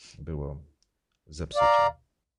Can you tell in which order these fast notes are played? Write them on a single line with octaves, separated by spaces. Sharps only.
D5 F5 A#5